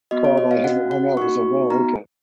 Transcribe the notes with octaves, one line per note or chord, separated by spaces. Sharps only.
B3 F#4 D#5
C#5
D#5
F5
C#4 F#4 F#5
F#5
A#3 D#4 F#4 C#6
B3 D#4 F#4 A#5